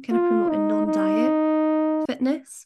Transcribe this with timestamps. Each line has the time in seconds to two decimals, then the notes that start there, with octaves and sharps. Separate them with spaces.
0.12 F4
0.49 D#4
0.87 D#4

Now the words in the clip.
kind of promoting non-diet fitness.